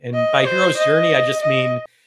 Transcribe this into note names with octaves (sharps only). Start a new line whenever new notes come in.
D#5
C5
D#5
D#5